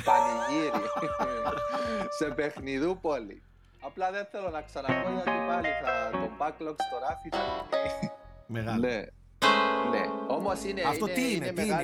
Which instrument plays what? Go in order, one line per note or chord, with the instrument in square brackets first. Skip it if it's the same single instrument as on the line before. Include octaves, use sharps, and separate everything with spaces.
[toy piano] C#5 A5 A#5 [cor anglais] D5
[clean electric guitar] C3 F3 C4 C#5 D#5
F#3 B3
A#3 G4 C#5 D#5 G#5 C6
D#5 F5
C5 E5
E2 F#3 C#4
[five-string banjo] G5
F3 G3 E4 F#4
C#4 D#5
[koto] G#3 A3 C#4 B4 C5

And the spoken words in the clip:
πανηγύρι. σε παιχνιδούπολη. Απλά δεν θέλω να ξαναμπω γιατί πάλι θα, το backlog στο ράφι θα γίνει. Μεγάλο. ναι. ναι. Όμως είναι. Αυτό είναι, τι είναι, είναι, τι είναι,